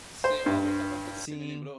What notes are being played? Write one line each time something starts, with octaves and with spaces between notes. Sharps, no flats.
C5
G2